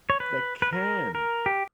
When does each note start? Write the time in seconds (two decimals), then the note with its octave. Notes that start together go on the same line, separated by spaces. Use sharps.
0.10 C#5
0.20 B4
0.62 B4
0.73 A#4
1.15 A#4
1.46 G4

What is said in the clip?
that can